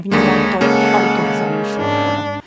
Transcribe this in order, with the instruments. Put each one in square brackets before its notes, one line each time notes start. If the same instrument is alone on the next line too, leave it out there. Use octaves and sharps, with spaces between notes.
[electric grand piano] D#2 G#3 A#3 [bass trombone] D3 [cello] C#5
[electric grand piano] C#3 A#3 C#4 [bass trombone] G#3 [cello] A4 F#5
[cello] G#2 D4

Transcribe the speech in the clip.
vnímal to, jak to autor zamýšlel podat.